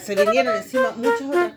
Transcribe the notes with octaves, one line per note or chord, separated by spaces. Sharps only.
D5
E5
F5
E5
C5
A#4
F4